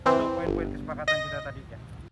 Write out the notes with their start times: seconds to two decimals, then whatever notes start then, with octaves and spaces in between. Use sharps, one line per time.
0.06 E3 C4
0.47 G1
1.08 D#5 A#6